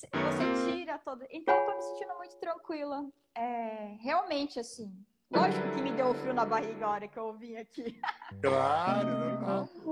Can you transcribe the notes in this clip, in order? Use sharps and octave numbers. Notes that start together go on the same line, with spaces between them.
F#2 D#3 F#3 A3 B3 C#5
D#2 A#3 C4 F4
F4 G#4 C#5 F#5 G#5 B5
D3 F#3 G3 E4 A#4 B4
G2
C3 A3 A#3 D#5
G3